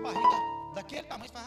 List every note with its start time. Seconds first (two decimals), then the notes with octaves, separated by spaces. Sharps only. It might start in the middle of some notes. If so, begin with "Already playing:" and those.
Already playing: E4 A4
0.16 A#5
0.24 B5
0.32 A#5